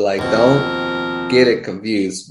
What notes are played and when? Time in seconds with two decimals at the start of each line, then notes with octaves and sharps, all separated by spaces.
0.19 D#2 B2 F3 C4 A#4